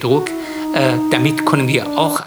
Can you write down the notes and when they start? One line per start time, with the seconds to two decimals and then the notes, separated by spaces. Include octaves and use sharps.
0.09 F#4
0.26 E4
0.43 D#4
1.79 D4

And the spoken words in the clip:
Druck, äh, damit können wir auch